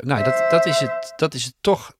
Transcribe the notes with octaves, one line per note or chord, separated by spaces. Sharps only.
C5 E5